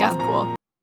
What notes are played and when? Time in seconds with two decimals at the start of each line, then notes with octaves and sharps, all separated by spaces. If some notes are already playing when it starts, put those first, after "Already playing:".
Already playing: A#2 F3 C4 A#5 C6
0.19 A#2 A#5